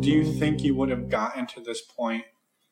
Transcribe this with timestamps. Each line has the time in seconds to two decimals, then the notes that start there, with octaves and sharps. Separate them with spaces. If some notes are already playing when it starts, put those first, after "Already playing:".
Already playing: C2 C3
0.11 D#3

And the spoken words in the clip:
Do you think you would have gotten to this point?